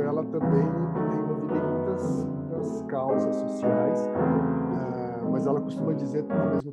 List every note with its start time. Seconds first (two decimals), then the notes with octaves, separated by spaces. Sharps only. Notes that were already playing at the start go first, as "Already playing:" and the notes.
Already playing: A#2 F#3 A3 C4
0.41 E2 C#3 E3 G3
0.95 D#3 F#3 A3
1.49 F#2 D#3 F#3 B3
2.01 F2 D3 G3 C4
2.55 F#3 A3 C4 E4 G#4
3.08 G#3 C4 D#4 G4 C5
3.63 B2 G#3 B3 D#4
4.15 E2 C#3 F#3 A3 C4
4.69 B2 F#3 A#3
5.22 G2 E3 G#3 C4 D#4
5.76 B2 G#3 C#4
6.30 F#2 D#3 G3 A#3 C#4